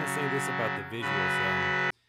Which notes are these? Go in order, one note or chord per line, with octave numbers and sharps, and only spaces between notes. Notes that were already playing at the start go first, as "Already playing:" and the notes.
Already playing: C#3 F#3
C#3 F#3 B4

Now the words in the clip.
to say this about the visuals. Um,